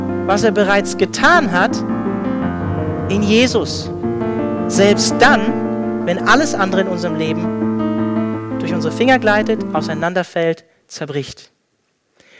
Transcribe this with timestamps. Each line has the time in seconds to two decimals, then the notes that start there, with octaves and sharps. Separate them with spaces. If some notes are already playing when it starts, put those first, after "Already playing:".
Already playing: G2 F3 C4
0.09 F4
0.27 F3
0.45 G2
0.63 C4
0.80 F4
0.99 A2
1.17 A#1
1.34 G3
1.53 C4
1.71 A2
1.89 A#1
2.06 G3
2.24 C4
2.42 F2
2.61 G1
2.78 D#3
2.96 G1
3.14 F2
3.32 G1
3.50 D#3
3.68 G1
3.86 F3
4.03 A#2
4.21 A3
4.39 D4
4.57 F3
4.75 A#2
4.93 A3
5.11 D4
5.29 A3
5.47 A#2
5.65 D4
5.83 F4
6.00 A3
6.19 A#2
6.36 D4
6.54 F4
6.73 A3
6.90 A2
7.08 D#4
7.26 A2
7.43 A3
7.61 A2
7.79 D#4
7.98 A2
8.16 A3
8.34 A2
8.51 C4
8.69 A2
8.88 A3
9.05 A2
9.22 C4
9.41 A2
9.58 G3
9.76 A2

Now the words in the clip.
was er bereits getan hat in Jesus. Selbst dann, wenn alles andere in unserem Leben durch unsere Finger gleitet, auseinanderfällt, zerbricht.